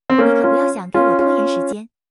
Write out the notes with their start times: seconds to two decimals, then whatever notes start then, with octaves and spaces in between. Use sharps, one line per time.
0.10 C4
0.18 A#3 C#4
0.44 C#4 F4
0.94 C#4 F4
1.19 C#4 F4